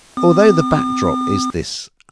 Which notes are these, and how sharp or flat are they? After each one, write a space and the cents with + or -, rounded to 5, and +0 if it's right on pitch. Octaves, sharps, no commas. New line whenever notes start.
C4 -30 D#6 -45